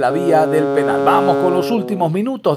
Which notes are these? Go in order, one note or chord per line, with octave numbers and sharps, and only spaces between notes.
C#3
B2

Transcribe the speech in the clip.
la vía del penal. Vamos con los últimos minutos